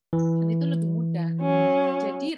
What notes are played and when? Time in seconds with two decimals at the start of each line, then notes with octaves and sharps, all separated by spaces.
0.13 E3
1.42 F#3 C#4